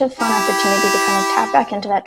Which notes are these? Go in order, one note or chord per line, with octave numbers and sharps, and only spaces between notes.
E4 G4